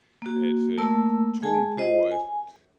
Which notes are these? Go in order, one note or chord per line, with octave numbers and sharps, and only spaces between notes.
A#3 F#4
A3 A#3 A#4 A5 E6
G#3 G#4 G#5 A5
F4 C5 D#5
G#5